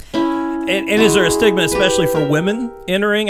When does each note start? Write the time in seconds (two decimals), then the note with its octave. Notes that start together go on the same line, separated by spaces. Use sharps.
0.14 C#4 E4
0.97 G#3 E4 F#4
1.71 G4 B4
2.15 A#4 E5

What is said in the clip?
And, and is there a stigma, especially for women entering?